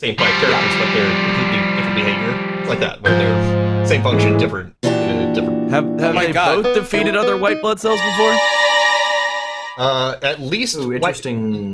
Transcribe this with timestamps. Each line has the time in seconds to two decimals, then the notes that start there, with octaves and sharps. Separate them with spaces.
0.18 F3 G3
3.06 G#2 F3 G6
4.11 A2 E3 G#3
4.83 A#2 E3 D4 F#4 G4 A5
6.64 B3
6.94 E4
7.22 B3
7.47 D#4
7.87 D5 G#5 A#5 B5 A#6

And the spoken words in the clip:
same five characters, but they're completely different behavior. It's like that where they're same function, different in a different. Have have my they God. both defeated other white blood cells before? Uh, at least Ooh, interesting.